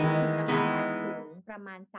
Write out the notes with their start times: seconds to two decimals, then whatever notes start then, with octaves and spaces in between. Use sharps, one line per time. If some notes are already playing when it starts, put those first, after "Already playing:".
Already playing: D#3 E3 G#3 B3 D#4
0.48 E3 G#3 B3 D#4